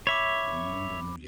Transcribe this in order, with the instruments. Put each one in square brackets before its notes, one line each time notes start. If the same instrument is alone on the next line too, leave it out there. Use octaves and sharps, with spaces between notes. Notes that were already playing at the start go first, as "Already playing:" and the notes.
[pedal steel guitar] C#5 E5 [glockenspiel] B5 D6